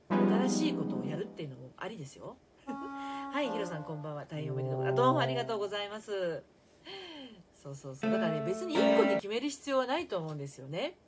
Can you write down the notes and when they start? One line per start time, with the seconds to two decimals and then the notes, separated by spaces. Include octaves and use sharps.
0.10 F3 G3 G#3 B3 C#4 D#4
2.67 C#4
3.44 F3 D4
4.37 C3
8.03 A3
8.75 G3 A3 C#4 A#4